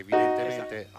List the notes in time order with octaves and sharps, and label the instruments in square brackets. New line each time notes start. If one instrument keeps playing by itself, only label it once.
[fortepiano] D#4 F#4